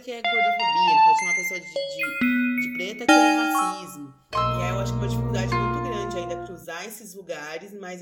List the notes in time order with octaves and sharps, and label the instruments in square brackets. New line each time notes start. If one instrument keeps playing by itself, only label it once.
[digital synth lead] F5
A#5
A5
C7
[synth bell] C#5
F6 C7 D#7
B3 D#7
C#7
D#4 D5 G5 G#5 F6 G7
C#6 E6
[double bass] B1 A#3 [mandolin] D#5 C6 E6
[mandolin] F4